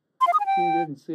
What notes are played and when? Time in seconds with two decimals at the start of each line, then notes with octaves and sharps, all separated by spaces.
0.21 C6
0.27 F5
0.33 D#6
0.40 G#5
0.46 G5